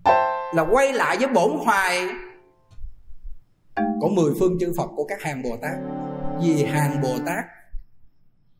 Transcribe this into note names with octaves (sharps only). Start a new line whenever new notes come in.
C5 E5 G5 A5
G#3 A3 D#4 G4 F5 G5
D3 F#3 C4
D4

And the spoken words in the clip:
là quay lại với bổn hoài của mười phương chư Phật của các hàng Bồ Tát. Vì hàng Bồ Tát,